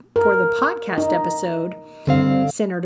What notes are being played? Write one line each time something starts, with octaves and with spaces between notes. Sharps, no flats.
A#4
D#4
G2 D3 C4 F5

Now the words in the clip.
for the podcast episode centered